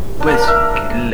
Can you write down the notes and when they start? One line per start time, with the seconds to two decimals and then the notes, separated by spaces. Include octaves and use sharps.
0.20 D4
0.27 A#3
0.34 A#4
0.41 D4
0.48 E5